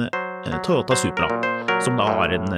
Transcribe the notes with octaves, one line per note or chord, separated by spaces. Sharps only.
F#3 C5
F#3
F#3 C5
A#4
A#2
C5
F#3 A#4
A2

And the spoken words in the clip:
eh, Toyota Supra. Som da har en